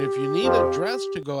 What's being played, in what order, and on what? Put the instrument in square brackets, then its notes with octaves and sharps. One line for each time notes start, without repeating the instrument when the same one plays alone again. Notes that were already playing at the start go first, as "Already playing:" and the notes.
Already playing: [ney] G4
[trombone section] F2 F3